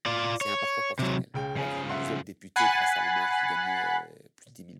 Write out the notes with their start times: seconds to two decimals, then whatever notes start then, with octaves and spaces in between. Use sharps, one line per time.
0.06 F4 D5
0.41 C#5
0.99 C3 F#3
1.34 C#2 C#3 G5
1.57 C#3 F3 C#4 G#4
1.89 E5 F#5 C6
2.56 F#5 G#5 B5 F#6 A6 C7